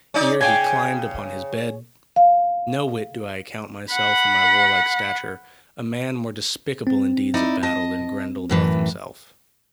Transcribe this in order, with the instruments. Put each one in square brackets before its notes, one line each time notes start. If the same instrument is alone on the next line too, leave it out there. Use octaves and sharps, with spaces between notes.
[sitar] C#4 D#4 D5
[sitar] C#3 [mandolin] G#4 G5 G#5
[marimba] F5
[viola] F#5 B5
[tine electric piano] C4
[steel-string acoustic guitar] D#4 E4 D5
D#5 A5
F#2 A2 E3